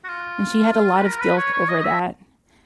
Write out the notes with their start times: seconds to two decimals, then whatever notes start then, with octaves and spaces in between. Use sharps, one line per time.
0.04 F#4
0.08 F4
0.97 B4
1.05 A#4
1.21 B4
1.37 C#5
1.53 C#5
1.69 D#5
1.80 D#5
1.84 E5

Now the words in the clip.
And she had a lot of guilt over that.